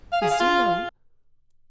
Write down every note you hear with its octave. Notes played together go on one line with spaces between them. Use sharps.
F5
G#4
F5
F4